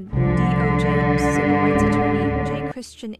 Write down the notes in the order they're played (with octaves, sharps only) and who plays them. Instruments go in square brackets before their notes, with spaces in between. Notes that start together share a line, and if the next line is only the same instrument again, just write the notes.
[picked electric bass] C2 F3 [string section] D3
[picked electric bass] G2
D1 G#3 C#4
C#4